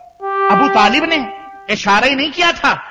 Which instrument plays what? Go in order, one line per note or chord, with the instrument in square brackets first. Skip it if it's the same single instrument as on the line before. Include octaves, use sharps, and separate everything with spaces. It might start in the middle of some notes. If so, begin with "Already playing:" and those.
[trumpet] G4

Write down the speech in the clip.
अबू तालिब ने इशारा ही नहीं किया था,